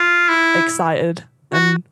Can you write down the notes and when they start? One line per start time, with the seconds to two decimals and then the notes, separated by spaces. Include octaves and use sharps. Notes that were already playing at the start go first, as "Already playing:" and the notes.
Already playing: F4
0.29 E4
1.53 F#4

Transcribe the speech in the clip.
excited and